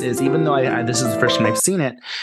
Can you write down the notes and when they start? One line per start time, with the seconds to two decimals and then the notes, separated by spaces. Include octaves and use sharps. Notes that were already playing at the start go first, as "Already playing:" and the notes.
Already playing: C3 E3 G4
0.17 F4
0.25 C3 E3 G4
0.65 A2 E3 F5
0.94 D5
1.05 A2 E3 E5
1.18 D5
1.27 C5
1.31 D5
1.45 A2 C5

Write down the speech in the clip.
is even though I, I this is the first time I've seen it,